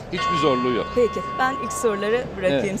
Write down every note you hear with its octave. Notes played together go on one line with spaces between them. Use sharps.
C#6 F#6 A#6 C7 F7 G7